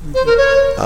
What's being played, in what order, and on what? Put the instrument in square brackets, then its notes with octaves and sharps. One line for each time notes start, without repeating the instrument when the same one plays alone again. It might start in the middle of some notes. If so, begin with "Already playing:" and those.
[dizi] C5
A#4
C#5